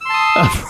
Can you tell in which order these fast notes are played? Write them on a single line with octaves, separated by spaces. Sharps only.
E6 C6 A5 D#6